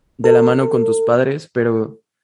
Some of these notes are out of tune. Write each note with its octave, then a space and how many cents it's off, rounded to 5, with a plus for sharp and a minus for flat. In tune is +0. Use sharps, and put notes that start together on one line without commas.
A4 +45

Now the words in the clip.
de la mano con tus padres, pero